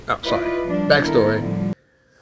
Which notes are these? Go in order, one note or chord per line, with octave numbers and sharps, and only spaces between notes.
E4 F4 B4 D5 D#5
F3 G3 D4
D#3 B3 E4 A4 A#4
A2 D3 F3 G3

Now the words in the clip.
I'm oh, sorry. Backstory.